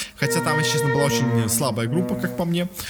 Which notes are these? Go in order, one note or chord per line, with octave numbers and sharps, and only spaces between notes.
B2 A#4
A#2
B2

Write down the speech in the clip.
Хотя там, если честно, была очень слабая группа, как по мне.